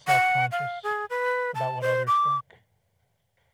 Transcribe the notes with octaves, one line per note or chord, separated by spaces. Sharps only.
F#5
F5
G#4
B4
A5
C5
D6